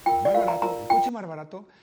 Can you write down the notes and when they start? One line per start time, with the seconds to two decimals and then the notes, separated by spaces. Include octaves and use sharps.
0.06 F4 A#4 G5
0.25 D5
0.34 F4 A#4 F5
0.48 A#5
0.62 F4 A#4 A#5
0.90 F4 G5